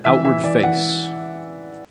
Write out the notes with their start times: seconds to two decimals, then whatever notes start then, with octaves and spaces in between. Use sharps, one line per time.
0.05 E3 E5
0.25 E3 E5
0.43 E3 D5
0.63 E3 F#5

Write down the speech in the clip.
outward face,